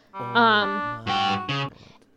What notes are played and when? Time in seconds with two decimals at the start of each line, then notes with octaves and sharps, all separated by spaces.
0.14 G3
0.61 D4
1.07 G2 F#4 G5
1.49 C#3